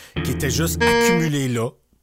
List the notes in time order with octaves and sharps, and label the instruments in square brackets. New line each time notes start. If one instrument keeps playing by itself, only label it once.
[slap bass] E2 D3 F3
[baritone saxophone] A#3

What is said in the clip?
qui étaient juste accumulées là.